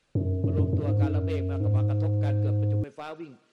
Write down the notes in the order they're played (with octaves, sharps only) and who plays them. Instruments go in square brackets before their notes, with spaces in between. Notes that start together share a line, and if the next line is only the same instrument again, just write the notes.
[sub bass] F#2
F#2
F#2
F#2
G#2
F#2
G#2